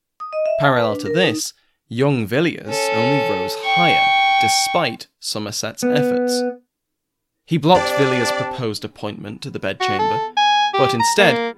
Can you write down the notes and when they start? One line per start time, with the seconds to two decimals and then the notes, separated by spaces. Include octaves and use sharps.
0.20 D#6
0.33 D#5
0.46 E5
0.61 A5
0.77 B4
0.91 D4
1.06 A#4
1.24 D#4
2.67 C#4 A4
3.64 G5 C#6
5.83 B3
7.75 C4 D4 G4 D5 A5
9.81 F#4
9.99 A4
10.37 G#5
10.74 G4
11.00 A#5
11.18 A#3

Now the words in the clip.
Parallel to this, young Villiers only rose higher despite Somerset's efforts. He blocked Villiers' proposed appointment to the bedchamber, but instead,